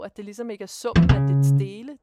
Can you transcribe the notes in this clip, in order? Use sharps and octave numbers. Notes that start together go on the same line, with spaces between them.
E3
E2
C#3